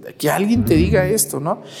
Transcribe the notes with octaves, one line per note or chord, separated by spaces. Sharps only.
G#2
A#2
E2
D3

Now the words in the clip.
que alguien te diga esto, ¿no?